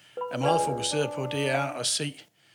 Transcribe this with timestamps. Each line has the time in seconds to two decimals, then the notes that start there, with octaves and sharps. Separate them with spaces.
0.17 B4 B5
0.43 C#2 B4 D5 G#5
0.92 D4
1.55 F5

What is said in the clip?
er meget fokuseret på, det er at se